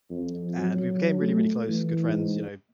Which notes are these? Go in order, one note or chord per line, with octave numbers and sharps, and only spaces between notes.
F2
F#3
A3
E3
G#2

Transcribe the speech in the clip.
and we became really, really close, good friends. You know,